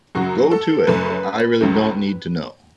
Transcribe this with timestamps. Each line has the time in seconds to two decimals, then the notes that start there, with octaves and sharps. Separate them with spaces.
0.15 F#2 C#3 F#3 F#4
0.51 A4
0.87 F#2 C#3 A3 C#4 B4
1.61 C#2 C#3 F#3 A3 C#4